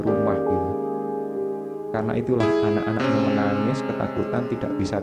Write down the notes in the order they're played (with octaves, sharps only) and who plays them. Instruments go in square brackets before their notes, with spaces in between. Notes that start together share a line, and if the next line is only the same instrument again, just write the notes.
[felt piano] A#3 C#4 G4 D5
[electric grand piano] E4 G#4
C3 C4 C#4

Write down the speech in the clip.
rumah gitu karena itulah anak-anaknya menangis ketakutan tidak bisa